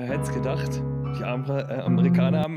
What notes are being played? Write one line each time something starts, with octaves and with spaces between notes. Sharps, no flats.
C#2 B3
F#5 D6 E6
B2 F3